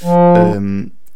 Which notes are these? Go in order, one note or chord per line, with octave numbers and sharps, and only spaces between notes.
F3